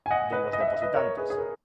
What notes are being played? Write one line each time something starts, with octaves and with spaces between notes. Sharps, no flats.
G#5
D#5 F#5
B4 D#5
D#5
E5
D#5
E5
B4 D#5
A#4 C#5
G#4 B4
G#4
A#4